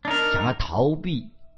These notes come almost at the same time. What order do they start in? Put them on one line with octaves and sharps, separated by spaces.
D4 D#4 A#4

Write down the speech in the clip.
想要逃避